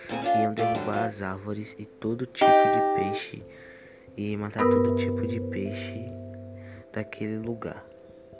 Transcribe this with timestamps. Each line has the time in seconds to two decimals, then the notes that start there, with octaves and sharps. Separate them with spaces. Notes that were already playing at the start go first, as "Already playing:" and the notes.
0.09 D2 A#2 C4 G#4 G#5
0.22 C#4 D4 F4
0.58 A3 F4 G4 D5
0.74 F#2 D3 F#3 G3 D4
0.93 F#3 B3 F4
2.41 D#4 G4
4.58 G2 B3 A#4 B4 D#6 E6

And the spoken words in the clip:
que iam derrubar as árvores e todo tipo de peixe e matar todo tipo de peixe daquele lugar.